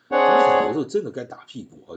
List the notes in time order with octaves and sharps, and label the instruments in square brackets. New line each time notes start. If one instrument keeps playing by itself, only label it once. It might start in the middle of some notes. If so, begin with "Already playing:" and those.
[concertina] C4 D4 G#4 C#5 F#5